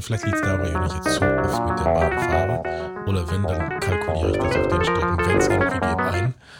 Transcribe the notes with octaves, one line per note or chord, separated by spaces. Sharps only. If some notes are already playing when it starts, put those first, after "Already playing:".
F4
E4
D#4
C2 D4
C2
F#3
F#3
C2 D#4
C2 D4
F#3
A#2
F#3
E2
F#3 G4
F#4
B2 F4
E2 F#4
E2
E2 F#4
F#3
G#3
F3
G#3
D#2
D#4
D3 E4
F#4
G#3
G4
G#3 G#4
D#2
G1
D5
C3 C#5
B4
G1 C5
F3
A4
F3 A#4
F3
F3 A4
G#4
G1
F#4
F#2 F4
C#4
F#2
C4
F#2 A#3
F#3 B3
F4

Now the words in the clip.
Vielleicht liegt es daran, weil ich auch nicht jetzt so oft mit der Bahn fahre. Oder wenn, dann kalkuliere ich das auf den Strecken, wenn es irgendwie geht, ein.